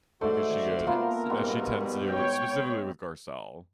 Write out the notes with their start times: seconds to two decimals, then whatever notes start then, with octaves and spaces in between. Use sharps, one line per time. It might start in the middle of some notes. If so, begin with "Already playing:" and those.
0.21 G#2 A3 F#4 C5 D5 E5
0.87 A#3 B3 F4 A4 A#4
1.30 G#2 B2 G3 B3 C4
2.07 C#5 G5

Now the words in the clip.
because she she goes tends to as she tends to do, specifically with Garcelle.